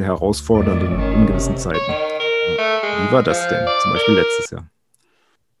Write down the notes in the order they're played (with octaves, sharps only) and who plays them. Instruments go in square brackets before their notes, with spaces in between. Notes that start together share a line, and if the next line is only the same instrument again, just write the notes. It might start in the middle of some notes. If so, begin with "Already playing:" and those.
[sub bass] D2
[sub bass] F2 [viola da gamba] A2 D#3 E3 [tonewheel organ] D5
[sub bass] G1 [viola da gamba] A2 D#3 [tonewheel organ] C#4
[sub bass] F#1 [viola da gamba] C3
[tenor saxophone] C#5
D#3
A#4
A3
G#3
F3
D5
A#4